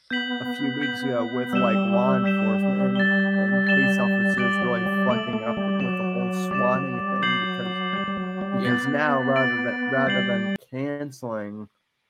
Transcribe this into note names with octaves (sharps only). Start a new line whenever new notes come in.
B3 G6 B6 F#7
G6 B6 F#7
G3 E6 G6 B6 E7 G7
E6 G6 B6 E7 G7
A6 E7 G7
A6 E7 G7
G3 D6 A6 D7 F#7
F#3
G3
A3 D6 A6 D7 F#7
A3
G3
F#3 D6 A6 E7
G3 D6 A6 E7
F#3
G3
F#3 G6 C7 F#7
G3 G6 C7 F#7
G3
F#3
G3
B3 A6 D7 F#7
A6 D7 F#7
G3 G6 C7 F#7